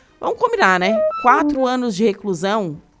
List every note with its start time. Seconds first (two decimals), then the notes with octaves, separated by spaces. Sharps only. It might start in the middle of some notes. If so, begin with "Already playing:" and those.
0.83 E5
0.96 D#5
1.11 E6
1.28 G#4
1.40 D4
1.55 C5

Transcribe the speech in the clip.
Vamos combinar, né? Quatro anos de reclusão